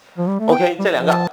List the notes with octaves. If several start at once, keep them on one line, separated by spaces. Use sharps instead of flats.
F3
G3
A3
B3 G5
G3
F3
A5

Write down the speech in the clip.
，OK，这两个